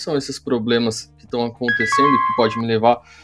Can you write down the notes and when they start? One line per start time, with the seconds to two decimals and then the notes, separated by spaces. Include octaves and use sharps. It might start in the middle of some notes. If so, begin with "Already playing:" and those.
1.68 G#6
1.80 B6
1.92 C#6
2.04 C6